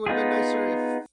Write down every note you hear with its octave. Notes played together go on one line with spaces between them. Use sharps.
B3 D#4 F4 G#4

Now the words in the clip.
would have been nicer if